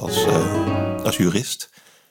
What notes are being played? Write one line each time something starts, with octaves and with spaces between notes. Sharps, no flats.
F#3 G#4
A4
D#3 F#4 G#4
G2 D#4
G2 E4
C#4 D#4
F#3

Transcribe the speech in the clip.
als, uh, als jurist